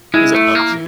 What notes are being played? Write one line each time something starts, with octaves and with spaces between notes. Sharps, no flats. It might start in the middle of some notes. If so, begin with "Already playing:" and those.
G#3 E4
A3
A#3